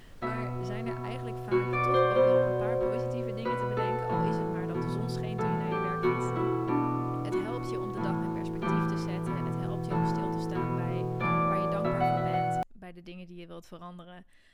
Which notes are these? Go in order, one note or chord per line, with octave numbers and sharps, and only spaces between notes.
B2 E5
B2
B2 F#4
D5
C5
B2 C5
B2
B2 B4
A4
A2 E3
B2
A2 E3 A4
G4
B2 F#4
E4
B2 D4
B2 F#4
A2 E3
A2 E3 G4
B2
A2 E3 A4
B2
A2 E3 D5
B2 E5
F#5
E5
F#5